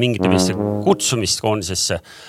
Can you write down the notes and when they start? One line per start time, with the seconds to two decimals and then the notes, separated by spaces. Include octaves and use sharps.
0.19 F#2
0.56 G#2